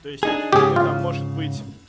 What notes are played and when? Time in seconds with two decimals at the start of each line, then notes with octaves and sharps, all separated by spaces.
0.23 D4 D#4 G#4
0.53 G#2 C#3 G4 G#4
0.76 F4